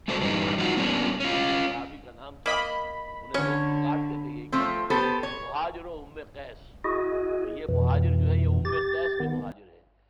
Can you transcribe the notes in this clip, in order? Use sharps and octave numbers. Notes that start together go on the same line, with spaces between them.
G#3 A3 D4 F#4 A4 C5
G2 E3 G3 C#4 D#4
F3 F#3 G#3 D#4 F4 F#4
G3 A#3 B3 C#4 D4
C#4 F4
A#3 D#5 B5
D3 C#4 C#5
F3 A3 C4
B3 G4 A4 C5
C#5
E4 F#4 G#4 D#5
F2 B2 E3
G4 A6
D#3 B3